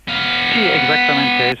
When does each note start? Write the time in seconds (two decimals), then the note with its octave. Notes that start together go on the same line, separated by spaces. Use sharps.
0.08 B3 F5